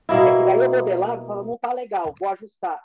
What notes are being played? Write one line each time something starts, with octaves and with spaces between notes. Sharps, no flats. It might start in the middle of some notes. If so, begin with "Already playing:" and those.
B2 A#3 E4